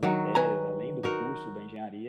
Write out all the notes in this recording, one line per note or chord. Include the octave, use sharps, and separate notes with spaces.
D#3 F#3 F#4
B4 G#5 A#5
D#4 F#4 A#4